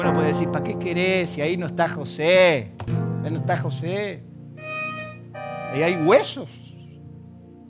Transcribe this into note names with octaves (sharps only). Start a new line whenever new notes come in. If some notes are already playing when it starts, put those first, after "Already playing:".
F2 A#2 D#3 F3 C4 C#4
A#2 E3 G#3 A#3 B3
C3
D#5
B3 D5 D#5 G5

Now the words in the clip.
uno puede decir, ¿para qué querés si ahí no está José? Ahí no está José. Ahí hay huesos.